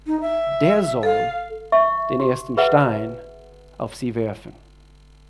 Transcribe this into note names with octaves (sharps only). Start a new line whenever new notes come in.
D#4
E5
A4 F5
E5 C#6
F#4
G#4 B4 E5 F#5